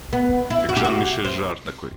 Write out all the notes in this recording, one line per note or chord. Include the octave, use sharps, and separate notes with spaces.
B3
E4
F#4
G4
F#4
C5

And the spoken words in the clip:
как Жан-Мишель Жар такой.